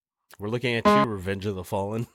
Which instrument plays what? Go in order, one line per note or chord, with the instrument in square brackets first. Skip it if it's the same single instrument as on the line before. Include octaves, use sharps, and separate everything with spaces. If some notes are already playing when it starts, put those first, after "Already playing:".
[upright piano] G#3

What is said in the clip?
We're looking at you, Revenge of the Fallen.